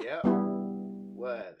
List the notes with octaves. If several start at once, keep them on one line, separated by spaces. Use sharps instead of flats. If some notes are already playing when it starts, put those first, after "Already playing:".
G3 B3 E4